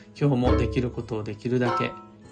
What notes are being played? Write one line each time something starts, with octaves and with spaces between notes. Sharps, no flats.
C#2 G2 D#4 A4 C#5 C6
F4 C5 F#5 A#5 C6 E6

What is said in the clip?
今日もできることをできるだけ、